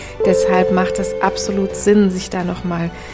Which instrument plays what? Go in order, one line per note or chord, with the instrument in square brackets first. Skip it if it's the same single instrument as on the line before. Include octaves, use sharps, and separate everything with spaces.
[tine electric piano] A4 C5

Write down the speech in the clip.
Deshalb macht es absolut Sinn, sich da nochmal